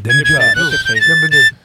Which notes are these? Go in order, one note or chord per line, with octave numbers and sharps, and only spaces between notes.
G#6
G#6
A6
F#6
G6
G6
A#6
A6
A6